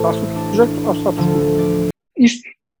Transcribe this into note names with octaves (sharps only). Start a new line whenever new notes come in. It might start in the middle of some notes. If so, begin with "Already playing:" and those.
Already playing: A1 A2 A3 C5
D4
D2 D3 F3 F4
D5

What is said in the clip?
Dá sobretudo jeito ao status quo. Isto,